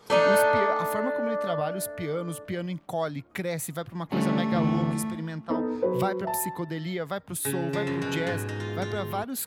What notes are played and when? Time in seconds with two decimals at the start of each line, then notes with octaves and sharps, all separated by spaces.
0.10 A3 D4 D#4
4.12 D3 G3 A3 C#4
4.52 D2 E3
5.49 B3 D#4 A4
5.83 F#3 B4
6.23 E5 A5
7.45 C#3
7.73 F3
7.87 F#2
8.02 B2
8.27 G#2
8.49 D#4
8.60 F4
8.82 F4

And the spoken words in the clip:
bonito. Os a forma como ele trabalha os pianos, o piano encolhe, cresce, vai pra uma coisa mega louca, experimental, vai pra psicodelia, vai pro soul, vai pro jazz, vai pra vários